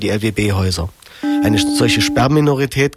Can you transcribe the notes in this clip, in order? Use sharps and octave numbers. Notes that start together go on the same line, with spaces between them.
D4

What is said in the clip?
die LWB-Häuser. Eine solche Sperrminorität